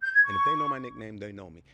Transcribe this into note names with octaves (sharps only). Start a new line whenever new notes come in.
G6
G#6
C#6